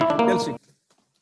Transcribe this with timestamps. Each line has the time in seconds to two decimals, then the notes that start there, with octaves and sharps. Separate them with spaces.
0.01 E4
0.10 D4
0.19 A#3